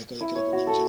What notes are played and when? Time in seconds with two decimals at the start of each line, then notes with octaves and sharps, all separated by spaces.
0.21 E4
0.35 C#5
0.53 F#4
0.67 A4